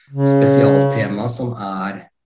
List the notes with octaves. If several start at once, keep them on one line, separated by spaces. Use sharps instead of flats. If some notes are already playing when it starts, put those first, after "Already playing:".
C#3